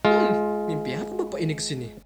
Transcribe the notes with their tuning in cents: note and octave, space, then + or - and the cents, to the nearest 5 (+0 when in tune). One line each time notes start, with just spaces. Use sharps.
G#3 +20 F4 +0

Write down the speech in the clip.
hmm, mimpi apa bapak ini ke sini?